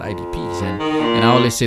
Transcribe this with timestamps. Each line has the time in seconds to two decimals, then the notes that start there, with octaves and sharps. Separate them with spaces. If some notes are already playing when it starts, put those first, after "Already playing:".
Already playing: F2
0.60 G#2
0.79 D#3
0.90 D#3
1.00 A#2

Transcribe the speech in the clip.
IDPs and and I always say